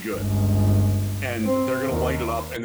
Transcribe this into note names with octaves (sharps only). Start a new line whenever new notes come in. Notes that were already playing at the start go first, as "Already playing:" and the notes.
G1 C#2
C4
D#2 A#3